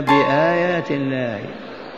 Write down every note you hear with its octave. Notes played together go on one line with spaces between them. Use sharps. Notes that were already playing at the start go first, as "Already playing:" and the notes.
C#5 A5 C6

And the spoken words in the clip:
بآيات الله؟